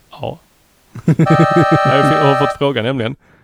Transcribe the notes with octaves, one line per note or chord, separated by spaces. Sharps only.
D5 D#5 G5 E6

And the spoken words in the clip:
Ja. jag har fått frågan nämligen.